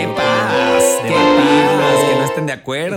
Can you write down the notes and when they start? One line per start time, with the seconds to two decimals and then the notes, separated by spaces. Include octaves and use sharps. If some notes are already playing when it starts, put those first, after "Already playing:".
Already playing: C4 D#4 G4
0.16 C5 D5
0.49 C4 F4 A4 B4 C#5
1.13 B3 D4 F4 A4 A#4 C5
1.45 A4 B4
1.77 C4 E4 A4 A#4 C5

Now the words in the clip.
¡Qué paz! ¡Qué paz! Que no estén de acuerdo.